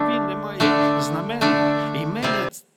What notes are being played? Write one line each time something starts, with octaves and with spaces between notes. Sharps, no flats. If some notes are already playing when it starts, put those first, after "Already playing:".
Already playing: D3 A3 D4
D3 A3 D4
D3 A3 D4
C3 G3 C4 F4